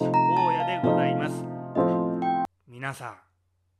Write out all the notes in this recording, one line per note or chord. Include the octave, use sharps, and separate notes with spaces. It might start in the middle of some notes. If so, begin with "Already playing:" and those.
Already playing: C3 F3 A3 D#4
A#5
A5
F5
C3 F3 A3 D#4 F5
A2 F3 C4 D#5
G5